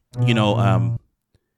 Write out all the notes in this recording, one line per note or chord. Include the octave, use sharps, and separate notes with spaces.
B2
A#2